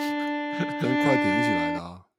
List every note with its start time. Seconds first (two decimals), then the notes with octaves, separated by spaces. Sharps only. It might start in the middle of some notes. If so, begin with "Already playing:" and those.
Already playing: D4
0.83 D4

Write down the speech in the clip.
跟快艇一起来的啊。